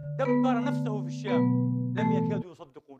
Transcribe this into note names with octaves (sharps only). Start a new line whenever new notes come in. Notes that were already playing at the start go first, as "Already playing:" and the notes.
Already playing: D3
B3 B4
D3 A3
B2 F#3 A3 B3 B4
A2 E3 A3 B3 A4